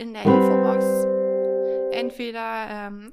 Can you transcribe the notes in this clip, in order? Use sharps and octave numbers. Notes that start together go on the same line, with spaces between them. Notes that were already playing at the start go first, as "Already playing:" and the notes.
G3 B3 C4 G4 B4